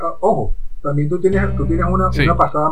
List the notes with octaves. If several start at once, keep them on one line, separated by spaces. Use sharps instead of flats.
B1 G3